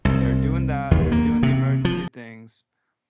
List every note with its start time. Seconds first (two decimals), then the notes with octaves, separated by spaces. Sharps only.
0.05 C2
0.91 D#2
1.12 A#3
1.43 C3
1.85 F3